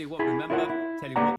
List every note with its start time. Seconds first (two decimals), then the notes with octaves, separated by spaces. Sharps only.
0.19 E4 G#4 B5
0.50 E4 F4 A#4 C#5 D#5 F#5
0.70 E4
1.16 A#3 G4 B4 D5 F#5 A#5